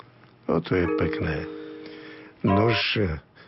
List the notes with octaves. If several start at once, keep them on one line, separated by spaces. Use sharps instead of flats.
D#4 G#4 A#4
G#4 D5 F5 B5 C6